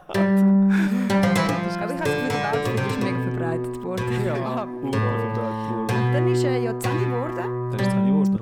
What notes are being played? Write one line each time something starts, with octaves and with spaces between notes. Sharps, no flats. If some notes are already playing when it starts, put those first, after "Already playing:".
G3
G3
F3
E3
F3
D3
D3
D3
B2
C3
D3
B2
B2
A2
B2
B2
G3